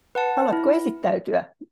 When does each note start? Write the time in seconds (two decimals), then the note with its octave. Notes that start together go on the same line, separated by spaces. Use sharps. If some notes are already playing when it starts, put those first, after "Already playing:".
0.15 B4 F#5 A5
0.53 E4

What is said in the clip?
Haluatko esittäytyä